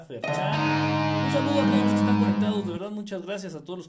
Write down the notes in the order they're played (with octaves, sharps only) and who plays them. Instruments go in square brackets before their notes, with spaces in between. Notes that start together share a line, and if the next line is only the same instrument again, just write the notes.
[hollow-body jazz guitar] D3 D#5
[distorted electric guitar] G#2 D#4
[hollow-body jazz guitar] G3 B3